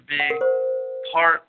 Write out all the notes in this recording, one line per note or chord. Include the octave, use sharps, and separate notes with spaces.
F#5
A#4
C5